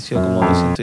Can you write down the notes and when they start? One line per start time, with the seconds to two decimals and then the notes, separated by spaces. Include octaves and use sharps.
0.15 F#2
0.42 F2